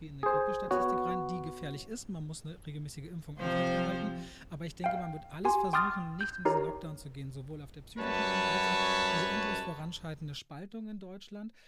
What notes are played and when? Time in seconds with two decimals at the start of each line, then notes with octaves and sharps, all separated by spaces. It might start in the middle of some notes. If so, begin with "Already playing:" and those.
0.23 G#4 C5
0.71 B3 F#4 C#5
3.40 C3 F3 C5
4.84 F5 G5
5.45 G4 G#5 C6
5.73 G5 C6 D6 D#6 F6 A6
6.21 G6
6.45 D#4 G4 A#4 C#5 A#5
7.99 F#2 G3 B4 C#5 A5